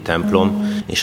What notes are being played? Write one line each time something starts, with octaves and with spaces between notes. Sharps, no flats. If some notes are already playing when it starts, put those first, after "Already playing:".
G#3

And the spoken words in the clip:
templom és